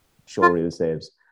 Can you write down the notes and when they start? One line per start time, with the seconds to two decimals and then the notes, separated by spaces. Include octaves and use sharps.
0.42 F4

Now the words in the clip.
show real saves.